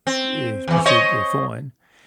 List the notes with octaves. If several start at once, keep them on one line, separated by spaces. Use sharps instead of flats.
C4
E2 E3
C5 C#5 D#5